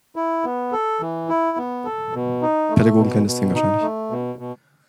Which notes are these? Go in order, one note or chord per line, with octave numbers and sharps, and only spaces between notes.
E4
B3
A4
E3
E4
B3
A4
B2
D#4
A3
B2
B2
D#4
A3
B2
B2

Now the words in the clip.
Pädagogen kennen das Ding wahrscheinlich.